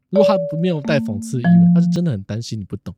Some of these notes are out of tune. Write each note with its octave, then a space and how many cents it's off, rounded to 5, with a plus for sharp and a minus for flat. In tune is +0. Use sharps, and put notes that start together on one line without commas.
D5 -35
A3 +45
F3 -5